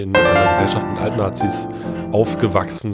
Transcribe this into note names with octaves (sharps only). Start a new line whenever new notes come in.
E2 D3 F3 C5
D5
F5
A5
E2 B2 G3 D4 F4
B1 B2 B3 E4
A2 F3 B3 D4 F4 G5
F1 F2 E3
F2 E3 G3 D4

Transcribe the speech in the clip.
in einer Gesellschaft mit Altnazis aufgewachsen